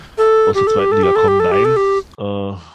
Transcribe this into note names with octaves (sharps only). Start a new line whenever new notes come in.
A4
G4
A4
G4
A4
G4
A4
G4
A4
G4
A4
G4